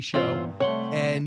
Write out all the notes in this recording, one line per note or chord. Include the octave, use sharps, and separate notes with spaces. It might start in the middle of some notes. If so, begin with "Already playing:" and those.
E2 G2 A#2 C4 C#4 F4
C3 G3 A3 C#5 F#5 C6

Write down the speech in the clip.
show, and